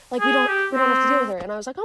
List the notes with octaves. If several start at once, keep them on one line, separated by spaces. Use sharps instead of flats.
G#4
G4
C4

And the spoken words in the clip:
Like we don't we don't have to deal with her." And I was like, "Oh